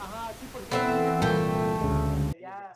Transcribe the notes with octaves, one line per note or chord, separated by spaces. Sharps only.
E3 B3 C4 A4 E5
C2 A#2 A3 A#3 G5
D2 C#3 G#3